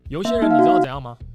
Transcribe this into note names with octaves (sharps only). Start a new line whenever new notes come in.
A#3 E5
D#4
F5
F#4